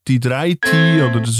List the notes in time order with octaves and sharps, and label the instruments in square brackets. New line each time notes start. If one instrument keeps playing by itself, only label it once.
[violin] A3 C4 [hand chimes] G#6